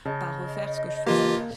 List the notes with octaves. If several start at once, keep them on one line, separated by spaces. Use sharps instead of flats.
C#3 D#5 A5
E3 A#3 F4 G4